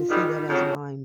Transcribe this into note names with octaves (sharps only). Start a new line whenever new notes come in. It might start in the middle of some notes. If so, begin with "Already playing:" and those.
Already playing: F4
G#2 D#3 G3
F2 C#3 F#3